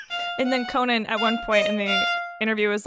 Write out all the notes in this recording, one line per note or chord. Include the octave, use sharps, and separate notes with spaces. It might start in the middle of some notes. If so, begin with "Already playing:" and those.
F5
F#5
F5
D#5
F5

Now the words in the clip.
And then Conan at one point in the interview was